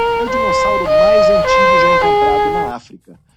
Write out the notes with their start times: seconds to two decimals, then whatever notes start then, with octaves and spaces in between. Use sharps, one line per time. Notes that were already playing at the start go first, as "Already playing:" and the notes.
Already playing: A#4
0.31 C5
0.89 D#5
1.47 C5
2.05 G#4